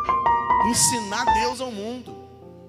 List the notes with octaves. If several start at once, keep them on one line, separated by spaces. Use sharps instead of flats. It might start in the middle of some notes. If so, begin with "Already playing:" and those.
Already playing: D6
C6
A#5
B5
A#5
A5